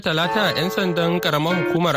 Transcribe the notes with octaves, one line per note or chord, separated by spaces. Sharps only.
A2 D#3 A4
D#4 F4 C#5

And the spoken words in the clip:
talata 'yan sandan karamar hukumar